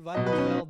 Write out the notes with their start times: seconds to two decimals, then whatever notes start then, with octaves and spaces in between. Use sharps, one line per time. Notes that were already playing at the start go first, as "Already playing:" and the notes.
0.14 B2 F#3 D#5
0.26 B4
0.33 D#4
0.38 C#4